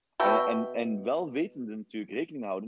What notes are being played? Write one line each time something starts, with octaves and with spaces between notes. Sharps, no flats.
B2 F#4 E5 G5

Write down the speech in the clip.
En, en, en wel wetende natuurlijk rekening houden.